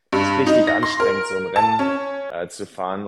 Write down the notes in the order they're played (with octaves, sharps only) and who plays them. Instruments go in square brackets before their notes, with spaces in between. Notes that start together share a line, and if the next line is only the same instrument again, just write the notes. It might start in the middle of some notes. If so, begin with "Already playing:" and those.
[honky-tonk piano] G2
D#4
A#6
C6
A#4
A5
C#4